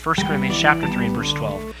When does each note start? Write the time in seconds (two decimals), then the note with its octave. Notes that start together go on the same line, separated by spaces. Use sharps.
0.18 G3 B3 G5
0.50 E3 D5
0.66 D5
0.83 G3 A5
0.86 B3
1.16 D3
1.47 A3